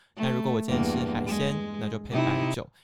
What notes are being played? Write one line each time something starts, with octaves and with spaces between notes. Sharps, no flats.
A3
E2 G2 A#3
G#3
C3 D#4 E4